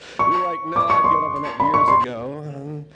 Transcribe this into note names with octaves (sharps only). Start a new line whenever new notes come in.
C#6
D6
C#6
C6
B5
C#6
C6